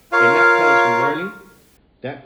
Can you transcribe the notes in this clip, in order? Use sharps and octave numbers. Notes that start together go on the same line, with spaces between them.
F4 A#4 C#5 F5